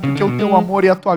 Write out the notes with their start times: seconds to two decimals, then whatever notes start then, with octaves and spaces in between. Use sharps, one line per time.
0.04 C#3
0.15 D3
0.27 B2
0.39 G#3